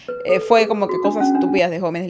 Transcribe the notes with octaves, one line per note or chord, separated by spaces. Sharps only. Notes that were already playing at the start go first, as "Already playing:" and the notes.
B4
A4
G#4
F#4
D4
C#4
D4